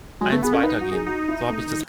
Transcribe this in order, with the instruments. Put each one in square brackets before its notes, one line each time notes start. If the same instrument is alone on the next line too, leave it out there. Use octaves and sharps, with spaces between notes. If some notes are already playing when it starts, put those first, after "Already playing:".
[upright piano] F#3 [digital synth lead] G#3
[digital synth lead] A3 [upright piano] B3
[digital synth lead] B3 [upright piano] G#4
[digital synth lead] C#4 [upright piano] A4
[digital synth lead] D#4 [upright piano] B4
[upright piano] F#4
G#4
[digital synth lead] D#4 [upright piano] F#4
[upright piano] E4
A3
D#3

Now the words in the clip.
eins weitergehen. So habe ich das hast.